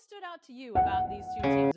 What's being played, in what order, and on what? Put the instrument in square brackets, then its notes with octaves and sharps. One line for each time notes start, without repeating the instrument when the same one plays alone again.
[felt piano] F#5
[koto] C#3